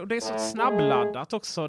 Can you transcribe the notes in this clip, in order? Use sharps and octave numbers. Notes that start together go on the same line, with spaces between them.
A2
G#3 A3 G#4